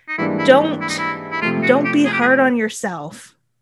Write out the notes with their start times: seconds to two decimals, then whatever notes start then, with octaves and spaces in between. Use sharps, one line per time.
0.08 D#4
0.18 G#2 E3 G3 A#3 D4 E4
0.39 E4
0.81 E4
0.89 D#4
0.98 E4
1.32 E4
1.42 C3 F3 A3 F4
1.63 F#4
1.85 G4
2.05 G#4
2.13 G4
2.21 G#4